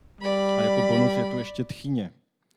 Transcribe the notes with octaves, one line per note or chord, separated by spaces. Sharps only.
G3 D5 B5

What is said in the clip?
A jako bonus je tu ještě tchyně,